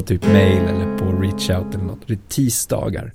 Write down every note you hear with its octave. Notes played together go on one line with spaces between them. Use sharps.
C#3 G#3 A3 C4